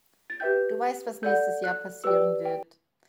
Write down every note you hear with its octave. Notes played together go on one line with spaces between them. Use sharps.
A6
G4 B4 E5 G5 G6
A4 D5 F#5 G6
F#6
G4 B4 D5 G5 E6
G5